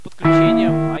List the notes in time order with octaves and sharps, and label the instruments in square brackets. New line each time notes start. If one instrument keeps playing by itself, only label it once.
[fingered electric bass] D#3 [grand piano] E4
[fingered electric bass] A#3
D#3